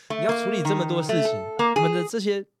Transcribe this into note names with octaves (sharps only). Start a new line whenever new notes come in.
A3
A#3
D#3
A3
A4
A#3
G#4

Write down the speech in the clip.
你要处理这么多事情，我们的这些